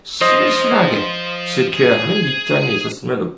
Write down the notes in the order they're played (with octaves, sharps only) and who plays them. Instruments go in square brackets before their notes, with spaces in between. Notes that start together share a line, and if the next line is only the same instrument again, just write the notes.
[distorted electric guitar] F3 [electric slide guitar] C5 D#5
[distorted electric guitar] G#4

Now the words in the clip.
신실하게 지켜야 하는 입장에 있었음에도